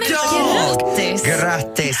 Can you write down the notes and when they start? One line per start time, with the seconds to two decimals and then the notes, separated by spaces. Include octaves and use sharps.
0.24 C#4
0.31 B2 D4
0.62 E4
0.84 G4
0.93 A4
1.25 A2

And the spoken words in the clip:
grattis. Grattis!